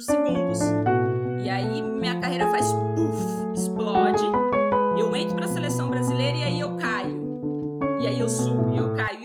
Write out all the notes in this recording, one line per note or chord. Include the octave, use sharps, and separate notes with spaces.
C#4 D4 D5
F3
C#5
A2
D4 D5
A2
B2 F#4 F#5
B2
B2
B2
A3
A3
F3
F3
A3 G#4 G#5
A2
A3
A3
F#3
A3
F#3
A3
G#3 F#4 F#5
G#3 G#4 G#5
B3 B4 B5
G#3 C#5 C#6
G#3 B4 B5
F3
G#3
F3
B2
B2
B2
B2
B3
F3
F3
B3
D3
B3
D3
D3
C#4 C#5 C#6
B2
A3
B2
A2
A2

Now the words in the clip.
segundos. E aí minha carreira faz puff, explode. Eu entro para a seleção brasileira e aí eu caio. E aí eu subo e eu caio